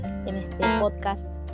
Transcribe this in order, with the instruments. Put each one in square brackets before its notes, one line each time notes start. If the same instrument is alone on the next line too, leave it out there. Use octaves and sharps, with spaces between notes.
[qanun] A3 B4 F5 [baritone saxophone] A#3